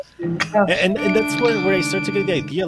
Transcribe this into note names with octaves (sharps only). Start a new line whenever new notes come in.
E2 G#2 D#3
E5
D4 D7
C#2 D#3